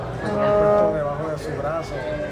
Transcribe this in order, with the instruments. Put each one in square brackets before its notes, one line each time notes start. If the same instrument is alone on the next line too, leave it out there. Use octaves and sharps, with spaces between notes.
[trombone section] G#3